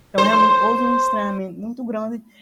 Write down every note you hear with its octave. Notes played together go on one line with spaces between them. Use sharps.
C5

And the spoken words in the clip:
Então realmente houve um estranhamento muito grande